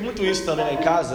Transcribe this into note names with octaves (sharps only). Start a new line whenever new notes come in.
E4 F4 C#5 C6
B4 F5 A5 A#5 C#6
D#4 E4 D#5 F5 B5 C6